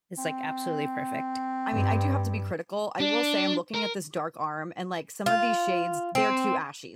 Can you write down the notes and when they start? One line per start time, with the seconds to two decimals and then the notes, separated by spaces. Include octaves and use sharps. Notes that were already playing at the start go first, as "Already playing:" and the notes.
0.18 C4
1.73 G2
3.00 D4
3.74 A#4
5.26 F4
6.15 C4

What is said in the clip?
It's like absolutely perfect. I mean, I do have to be critical. I will say I'm looking at this dark arm and like some of these shades, they're too ashy.